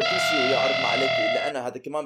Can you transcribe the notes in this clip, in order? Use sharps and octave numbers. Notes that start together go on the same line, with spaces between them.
E5 F5